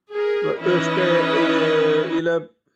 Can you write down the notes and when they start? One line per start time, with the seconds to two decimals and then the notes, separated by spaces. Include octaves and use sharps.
0.12 G#4 A#4
0.59 E3 C#4 D#4 E4 B4 D#5